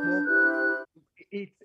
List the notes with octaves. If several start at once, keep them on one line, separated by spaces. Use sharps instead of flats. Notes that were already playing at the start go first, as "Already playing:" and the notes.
Already playing: D4 B4 G6
E4 G4 C5 F#6
F#6